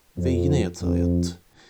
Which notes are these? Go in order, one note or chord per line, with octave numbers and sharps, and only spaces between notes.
F2
F2